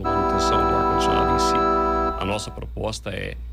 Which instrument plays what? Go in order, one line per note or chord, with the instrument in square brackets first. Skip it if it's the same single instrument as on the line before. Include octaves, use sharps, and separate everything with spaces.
[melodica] G3 B3 E4 E6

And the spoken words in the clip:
ou manutenção do ar-condicionado em si. A nossa proposta é